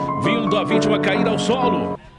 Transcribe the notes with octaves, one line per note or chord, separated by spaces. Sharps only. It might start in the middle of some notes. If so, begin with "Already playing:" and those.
Already playing: F#1 F2 C#3 B5
C6
G2 D3 F#3 A3 D6
C#6
G2 D3 F#3 A3
F#1 F#2 C#3
F#1 F#2 C#3 B5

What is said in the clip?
vindo a vítima cair ao solo.